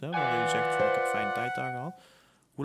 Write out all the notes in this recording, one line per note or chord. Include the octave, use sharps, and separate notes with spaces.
F4 B4 D5 F#5 G#5
C5